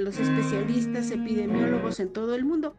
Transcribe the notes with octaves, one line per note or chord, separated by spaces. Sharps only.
D#3 C4
A#3
E2 B2 F#3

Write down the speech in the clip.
los especialistas epidemiólogos en todo el mundo.